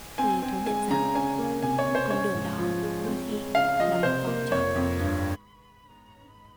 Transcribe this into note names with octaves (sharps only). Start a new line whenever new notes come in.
C4 G#5
C4
G#3 G#5
C#3 A#5
C#4 G#5
A#3
C3 G#5
C#5
C3
C5
C#4 C#5
G#2
F3
G#3
C4
G#3
C#3 F5
F3 D#5
C3 C5
A#3
F2 C#5
F2
G2